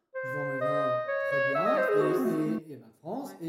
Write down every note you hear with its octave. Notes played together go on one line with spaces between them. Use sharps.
C5
D#5
C#5
C#5
E5
D#5
C5
G#4
F#4
C4
A3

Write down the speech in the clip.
je vends mes vins très bien, France. et, et, et vin de France, Ouais.